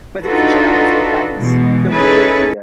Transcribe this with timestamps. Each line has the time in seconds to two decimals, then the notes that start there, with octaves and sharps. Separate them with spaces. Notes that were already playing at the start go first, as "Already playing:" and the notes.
0.24 D4 D#4 F4 F#4 A4 B4
1.36 B2 E3 G#3
1.91 C#4 D#4 E4 G#4 A4 B4